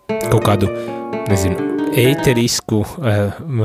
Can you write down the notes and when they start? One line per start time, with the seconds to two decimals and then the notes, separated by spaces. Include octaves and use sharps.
0.09 A3
0.23 A#2
0.41 D#5
0.66 D5
0.88 C#4
1.13 A3
1.30 G3
1.58 D3
1.78 D#4
2.04 E3
2.18 D#4